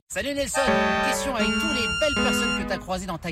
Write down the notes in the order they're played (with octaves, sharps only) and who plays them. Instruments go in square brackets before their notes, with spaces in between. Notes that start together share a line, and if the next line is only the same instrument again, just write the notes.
[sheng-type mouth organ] D#5 G5 A5
[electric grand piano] G3 A3 C#5
[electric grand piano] G#3 A3 [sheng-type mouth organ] F6
[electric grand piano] G#3 B3